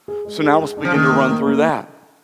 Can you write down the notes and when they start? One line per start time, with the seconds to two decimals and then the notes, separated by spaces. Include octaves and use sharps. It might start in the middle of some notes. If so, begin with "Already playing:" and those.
0.08 G#4
0.25 G#3
0.43 G#4
0.59 G#4
0.77 D4
0.85 F3
0.94 D#3 A#3
1.12 A#3
1.30 A#3
1.46 A#3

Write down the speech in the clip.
So now let's begin to run through that.